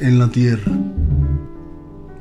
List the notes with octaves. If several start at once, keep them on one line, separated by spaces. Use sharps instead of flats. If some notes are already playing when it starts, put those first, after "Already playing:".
G3 C#4
G#1 D#2
D2 C#3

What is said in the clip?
en la tierra.